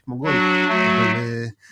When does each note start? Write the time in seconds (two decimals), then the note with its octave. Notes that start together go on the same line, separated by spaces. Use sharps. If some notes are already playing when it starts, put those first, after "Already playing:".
0.24 F#3 D4 F#4
0.68 F#3 A3 F#4